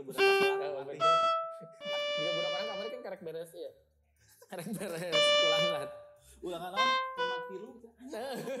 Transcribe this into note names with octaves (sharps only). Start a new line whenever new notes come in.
G4
E5
D5
D5
C5
B4